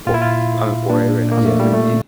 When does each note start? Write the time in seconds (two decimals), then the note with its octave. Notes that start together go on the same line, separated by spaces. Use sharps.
0.07 A#2 F4
0.14 E4
0.21 F4
0.89 A#2 D4
1.32 A#3
1.46 A3
1.59 G3
1.73 A#2 A3